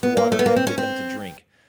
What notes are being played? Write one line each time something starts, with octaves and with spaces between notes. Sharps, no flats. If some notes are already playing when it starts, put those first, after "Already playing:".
B3
A#3
A3
B3
A#3
C4
C#4
C4